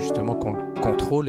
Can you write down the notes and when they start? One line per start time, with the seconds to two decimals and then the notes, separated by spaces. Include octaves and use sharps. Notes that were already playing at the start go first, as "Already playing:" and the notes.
Already playing: D3 F#3 C#4
0.10 D4
0.32 E4
0.54 G4
0.76 G3 C#4 E4 G4
0.84 F#4
0.93 G4